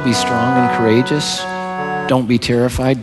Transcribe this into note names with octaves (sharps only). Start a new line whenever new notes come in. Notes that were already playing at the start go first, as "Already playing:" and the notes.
Already playing: F#2 B4
B3
F#3
F#3
F#3 C#5
D3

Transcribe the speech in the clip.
Be strong and courageous. Don't be terrified.